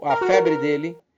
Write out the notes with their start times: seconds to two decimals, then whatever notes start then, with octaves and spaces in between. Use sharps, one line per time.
0.10 A#4
0.21 F#4
0.33 A#4
0.45 A#4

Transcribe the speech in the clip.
a febre dele.